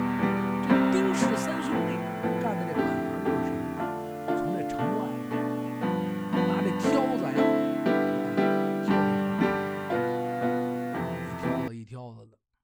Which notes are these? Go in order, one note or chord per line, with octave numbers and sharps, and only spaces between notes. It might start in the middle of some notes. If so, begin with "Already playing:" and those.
Already playing: E2 B2 G3
E2 B2 G3
C2 C3 G3 C4
C2 C3 G3 C4
A2 F3 B3
A2 F3 B3
F2 D3 A3 E4 G4
F2 D3 A3 E4 G4
D3 A3 D4 F4
D3 A3 D4 F4
B2 A3 D4
B2 A3 D4
G2 F3 B3
G2 F3 B3
D3 A3 C4 E4
D3 A3 C4 E4
D3 G3 B3 E4 G4
D3 G3 B3 E4 G4
G2 D3 G3 D4 G4
G2 D3 G3 D4 G4
B2 B3 F4
B2 B3 F4
F2 C3 E3
C3 E3